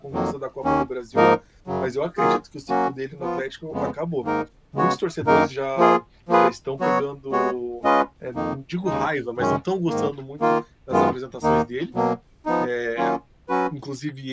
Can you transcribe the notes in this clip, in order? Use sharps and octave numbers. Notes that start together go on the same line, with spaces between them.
F2 D#3 F#3 A#3
D#2 D#3 A#3 C#4
G#2 F3 A#3 D#4 A#4
F#2 C#3 F#3
D#3 F#3 A#3 F4 G#4
F#3 A#3 C#4 F#4
F3 B3 F4
F2 C#3 G#3 B3
G#2 D#3 A#3 D#4 A#4
C#3 G#3 B3 F#4 C#5
F#2 D#3 A#3 D#4 A#4
F3 A#3 F4 G#4
F3 A#3 F4 G#4 B4
F#3 B3 F#4 C#5
G#3 B3 F#4 C#5
G#3 C#4 F4 B4 D#5
F2 D#3 A#3 D#4
D#2 C#3 G#3 D#4
F#2 D#3 G#3 C#4
G#2 D#3 A#3
D#3 A#3 F4
F#2 D#3 G#3 B3 F4
D#2 D#3 A#3 D#4
B2 F#3 A#3
F3 B3 D#4
D#3 F#3 A#3 C#4 F4
F#3 C#4 F#4 B4